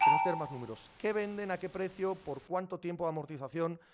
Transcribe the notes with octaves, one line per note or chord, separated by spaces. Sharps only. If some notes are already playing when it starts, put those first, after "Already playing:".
G5 A5 A#5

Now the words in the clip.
Tenemos que ver más números. ¿Qué venden? ¿A qué precio? ¿Por cuánto tiempo de amortización?